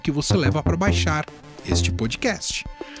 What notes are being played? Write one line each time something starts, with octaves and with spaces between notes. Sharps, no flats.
G#2
G2
F2
F2
F2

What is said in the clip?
que você leva para baixar este podcast.